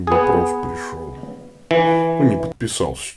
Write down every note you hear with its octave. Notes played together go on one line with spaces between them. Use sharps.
B3 G#4
E3